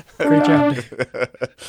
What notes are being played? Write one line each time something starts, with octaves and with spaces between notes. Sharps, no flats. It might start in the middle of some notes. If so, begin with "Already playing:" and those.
D4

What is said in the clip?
Great Nah. job, Dave.